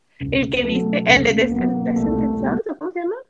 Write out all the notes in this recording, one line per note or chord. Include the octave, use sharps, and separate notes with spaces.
C#2
B2 F#3 A3
C#2 A3
A#3
B2 F#3 B3
A#3
C2 A3
B2 G3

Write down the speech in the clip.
el que viste, el de Descend- Descendants Sons, ¿o cómo se llama?